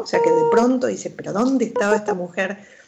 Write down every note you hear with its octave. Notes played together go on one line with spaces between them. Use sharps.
A#4
B4
A4
G#4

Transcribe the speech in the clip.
O sea, que de pronto dice, pero ¿dónde estaba esta mujer